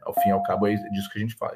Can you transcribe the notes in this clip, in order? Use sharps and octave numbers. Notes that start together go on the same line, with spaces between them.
F5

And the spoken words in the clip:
Ao fim e ao cabo é disso que a gente fala.